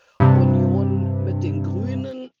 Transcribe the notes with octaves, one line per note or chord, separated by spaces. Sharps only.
G2 C3